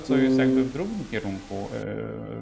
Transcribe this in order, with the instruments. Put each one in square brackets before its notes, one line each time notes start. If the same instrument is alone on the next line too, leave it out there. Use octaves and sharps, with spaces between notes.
[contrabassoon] C3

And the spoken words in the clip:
co jest jakby w drugim kierunku, yy,